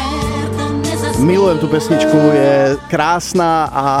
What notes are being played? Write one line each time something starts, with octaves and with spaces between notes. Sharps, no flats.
A3
A#4
D#4 F#4